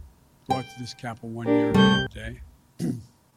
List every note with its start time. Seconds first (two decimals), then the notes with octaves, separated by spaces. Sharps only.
0.50 G5
1.44 D4 G4 A#4
1.74 C3 G3 A3 G4 G6